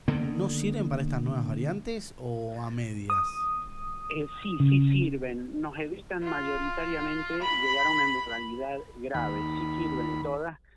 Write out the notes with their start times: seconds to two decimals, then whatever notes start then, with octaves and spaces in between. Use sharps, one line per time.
0.08 D3 D#3 A#3 B3
3.10 D#6
4.60 C#3
6.24 F4
7.42 B5
9.14 D#2 B5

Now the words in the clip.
no sirven para estas nuevas variantes o a medias? Eh, sí, sí sirven. Nos evitan mayoritariamente llegar a una modalidad grave. Sí sirven todas